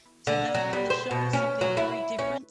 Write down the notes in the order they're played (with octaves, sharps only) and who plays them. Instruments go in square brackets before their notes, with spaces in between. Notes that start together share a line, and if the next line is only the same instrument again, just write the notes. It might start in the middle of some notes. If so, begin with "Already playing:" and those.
[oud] D3
F#3
G3
C5
B2
C#4
F#3
E4
C#4